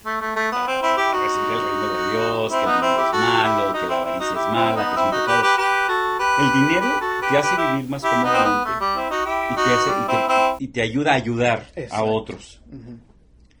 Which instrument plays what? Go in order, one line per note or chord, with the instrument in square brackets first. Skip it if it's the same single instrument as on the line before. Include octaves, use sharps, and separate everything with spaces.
[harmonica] A3
A3
A3
B3
C4
C4 E4
E4 G4
D#4 F#4
C4 E4
B3 D#4
C4 E4
E4 G4
F#4 A4
E4 G4
D#4 F#4
C4 E4
C4 E4
D#4 F#4
E4 G4
C4 E4
B3 D#4
C4 E4
D#4 F#4
G4 B4
G4 B4
G4 B4
F#4 A4
G4 B4
G4 B4
F#4 A4
G4 B4
G4 B4
E4 G4
E4 G4
B3 D#4
C4
B3
A3
G3
C4 E4
D#4 F#4
E4 G4
D#4 F#4
G3
C4 E4
C4 E4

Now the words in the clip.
a, recibir el reino de Dios, que el dinero es malo, que la avaricia es mala, que es un pecado. El dinero te hace vivir más cómodamente y te, hace, y te, y te ayuda a ayudar a otros.